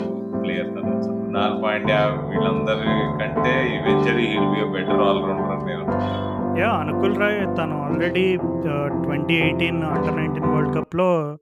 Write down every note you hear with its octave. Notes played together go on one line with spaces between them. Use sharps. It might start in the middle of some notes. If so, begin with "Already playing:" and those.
Already playing: A2 G3 C4
A2 G3 C4
A2 G3 C4
A2 G3 C4
E1 D2 D3 A3
E1 D2 D3 A3
E1 D2 D3 A3
E1 D2 D3 A3
D2 D3 G3 D4 G4
D2 D3 G3 D4 G4
D2 D3 G3 D4 G4
D2 D3 G3 D4 G4
G1 G2 F3 B3 F4
G1 G2 F3 B3 F4
G1 G2 F3 B3 F4
G1 G2 F3 B3 F4
F2 C3 E3
F2 C3 E3
F2 C3 E3
F2 C3 E3
E2 D3 G3 B3
E2 D3 G3 B3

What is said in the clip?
ప్లేయర్ తను. అసలు కృణాల్ పాండ్యా వీళ్ళందరి కంటే eventually he'll be better all rounder అని నేను అనుకుంటాను యా అనుకుల్ రాయ్ తను already twenty eighteen under nineteen world కప్లో